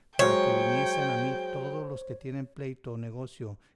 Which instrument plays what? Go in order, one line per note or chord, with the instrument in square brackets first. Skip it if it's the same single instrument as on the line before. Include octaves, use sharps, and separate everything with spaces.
[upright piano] F#3 G#3 F#4 [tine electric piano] C5 [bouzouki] C#5 [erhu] G5